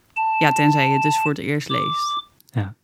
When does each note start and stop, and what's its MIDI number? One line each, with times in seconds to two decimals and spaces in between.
0.17 1.25 81
1.69 2.18 86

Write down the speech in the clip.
ja, tenzij je het dus voor het eerst leest. Ja.